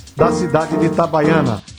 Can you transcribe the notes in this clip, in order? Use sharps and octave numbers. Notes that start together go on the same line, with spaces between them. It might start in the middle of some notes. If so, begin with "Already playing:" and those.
F2 D#3 A3 A#3
F#2 D#3 A3
F#2 D#3 A3